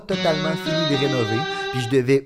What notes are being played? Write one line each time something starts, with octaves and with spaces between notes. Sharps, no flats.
F#3
D#4
G4